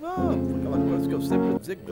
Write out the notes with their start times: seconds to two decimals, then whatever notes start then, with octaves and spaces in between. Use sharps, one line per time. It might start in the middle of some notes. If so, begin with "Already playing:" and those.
0.17 F2 C#3 F3 G#3 C4
0.74 C#3 F3 A3 C#4 F4
1.30 F#3 A#3 C#4